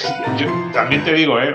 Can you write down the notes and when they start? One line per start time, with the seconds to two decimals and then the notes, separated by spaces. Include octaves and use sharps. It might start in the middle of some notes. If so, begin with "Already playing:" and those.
0.04 B4 F5 F#5
0.24 A2 C3 D#4 A#5 A6
0.45 E3 F3 C6 C7
0.74 B4 D#5
0.91 C#2